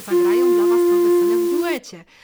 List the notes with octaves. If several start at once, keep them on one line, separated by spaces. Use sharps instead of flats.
F4